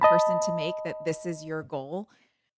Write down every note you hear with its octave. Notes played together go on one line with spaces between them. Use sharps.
D#5 A5 B5